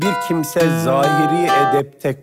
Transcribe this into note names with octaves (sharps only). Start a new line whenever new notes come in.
B4 F5
E3
G4
G4 D5 E5